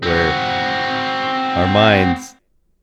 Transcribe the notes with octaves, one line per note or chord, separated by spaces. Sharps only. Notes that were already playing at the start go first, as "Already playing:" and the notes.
C4 F#4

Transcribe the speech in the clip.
Where our minds